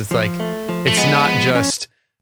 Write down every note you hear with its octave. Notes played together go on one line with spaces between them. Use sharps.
F3
A3
F3
A3
G#3 B3
F3
C#4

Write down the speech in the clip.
It's like it's not just